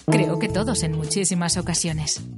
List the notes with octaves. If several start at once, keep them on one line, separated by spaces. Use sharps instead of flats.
D#3 E4 A4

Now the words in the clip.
Creo que todos en muchísimas ocasiones.